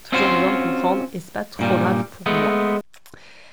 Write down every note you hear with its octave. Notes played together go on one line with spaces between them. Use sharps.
C4 C#4 F4 F#4 C5
G2 A#2 G3
G#3 A3 B3